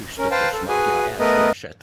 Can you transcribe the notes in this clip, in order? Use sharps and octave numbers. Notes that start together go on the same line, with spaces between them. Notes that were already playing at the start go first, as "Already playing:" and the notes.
C#4 A#4
B4 C5 F5 G5 A5
A4
F#4 G#4 B4 G#5
A3 B3 A#4 B4 D#5